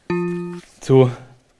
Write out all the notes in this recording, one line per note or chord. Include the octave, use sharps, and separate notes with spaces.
F3 F4